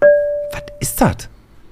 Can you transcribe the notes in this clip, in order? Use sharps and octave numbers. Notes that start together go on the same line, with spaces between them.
D5